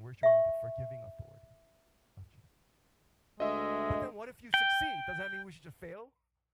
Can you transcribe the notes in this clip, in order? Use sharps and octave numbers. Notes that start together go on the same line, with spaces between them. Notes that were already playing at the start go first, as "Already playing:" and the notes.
E5 C#6
D2 G#3 D#5 E5
G5